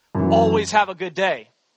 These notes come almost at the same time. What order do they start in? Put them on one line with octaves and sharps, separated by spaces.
F#2 E3 F#3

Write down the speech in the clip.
always have a good day,